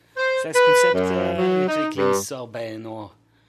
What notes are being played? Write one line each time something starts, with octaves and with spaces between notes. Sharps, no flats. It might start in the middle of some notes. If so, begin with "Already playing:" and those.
C5
B4
F#2
F#3
D#4
G2